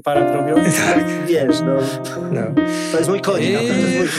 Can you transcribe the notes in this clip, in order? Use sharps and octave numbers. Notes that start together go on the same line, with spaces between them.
C3 D4 F4
F3 D#4
F4
F3 D#4
C3
D#4
C3
F3
F3 D#4
C3
A#2
F3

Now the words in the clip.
parad robią? Wiesz, no, No. to jest mój konik, akurat to jest